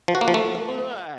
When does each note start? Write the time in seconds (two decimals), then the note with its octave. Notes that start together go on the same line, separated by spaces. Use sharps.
0.08 F3
0.15 F#4
0.21 A#3
0.28 F3
0.34 A3